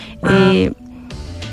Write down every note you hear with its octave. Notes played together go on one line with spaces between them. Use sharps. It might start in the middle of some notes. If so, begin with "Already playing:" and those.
F2 C3 G3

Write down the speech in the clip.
Eh,